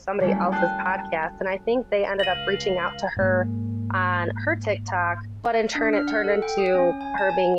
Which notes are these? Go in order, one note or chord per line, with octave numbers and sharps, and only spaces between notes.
F#3 G3 A3 A#3 C#4 E4
G5 A5 D#6 F#6 C7
C#2 F5 A#6 D#7 F#7
G#2 G#3 A#3
D4
F6
F#5
A4
G5
D#6
C#4
G#5
A5
G#5